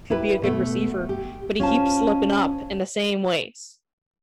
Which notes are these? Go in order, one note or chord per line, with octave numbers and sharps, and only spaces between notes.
E4 G4 B4
B2 A3 B3
G4
C#4 F4 C5 A5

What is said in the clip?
could be a good receiver, but he keeps slipping up in the same ways.